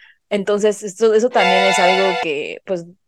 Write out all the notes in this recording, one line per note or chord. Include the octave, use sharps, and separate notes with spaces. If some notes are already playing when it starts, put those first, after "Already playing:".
B4 F5 F#5 A5